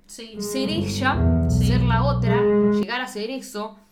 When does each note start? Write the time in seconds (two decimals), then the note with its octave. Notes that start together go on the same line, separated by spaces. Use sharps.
0.35 G#3
0.71 G1
1.10 A#1 E2
1.42 B1
2.23 G#3